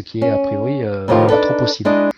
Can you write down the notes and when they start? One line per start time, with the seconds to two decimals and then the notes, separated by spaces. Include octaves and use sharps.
0.22 C#4
1.08 F2 A2 C3 D#3 F4
1.28 D4 D#4 A4 B4
1.85 G#3 D4 E4 D#5